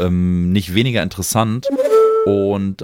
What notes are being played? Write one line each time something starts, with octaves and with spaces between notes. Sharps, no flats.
C#5
C#4
C5
D5
A4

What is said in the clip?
ähm, nicht weniger interessant. Und